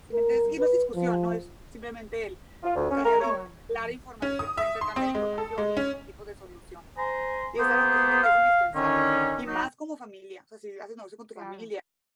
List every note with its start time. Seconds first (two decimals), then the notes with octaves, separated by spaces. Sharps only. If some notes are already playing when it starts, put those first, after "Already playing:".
0.13 A#4
0.59 B4
0.95 F3
2.64 F4
2.76 D2
2.91 C#4
3.04 A#4
3.20 C#5
4.22 C#4
4.39 D#6
4.57 E5
4.81 C6
4.96 C4
5.15 G#3
5.38 A4
5.58 G#3
5.77 C#4
6.98 C5 G#5 A#5 C6
7.58 A#3 B3 G#4 C5
8.23 F5
8.75 D3 D#3 C#4
9.47 F#3 D#4